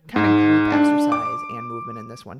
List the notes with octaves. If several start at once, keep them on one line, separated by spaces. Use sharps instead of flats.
G#2
D4
D6